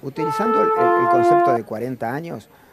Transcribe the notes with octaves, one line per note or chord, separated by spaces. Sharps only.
A4
F4
F4